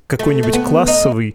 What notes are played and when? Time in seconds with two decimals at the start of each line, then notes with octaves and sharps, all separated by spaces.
0.19 A3
0.43 A3
0.53 B3
0.88 D#4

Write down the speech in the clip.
какой-нибудь классовый